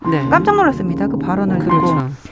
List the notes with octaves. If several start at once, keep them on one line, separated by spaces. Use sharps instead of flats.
C#3 C6
D#2
F#3
D#2
C#3
D#2
F#3
D#2
C3 C6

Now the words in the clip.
네. 깜짝 놀랐습니다. 그 발언을 그렇죠. 듣고.